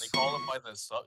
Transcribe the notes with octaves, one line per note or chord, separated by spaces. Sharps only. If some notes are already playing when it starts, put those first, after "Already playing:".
C#6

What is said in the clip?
They call them by the sub.